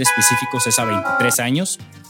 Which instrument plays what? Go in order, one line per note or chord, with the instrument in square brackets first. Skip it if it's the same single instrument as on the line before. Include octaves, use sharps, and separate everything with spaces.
[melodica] B4 G#5 B5
B4
E4 E5
C4 C#4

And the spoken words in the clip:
específicos es a 23 años.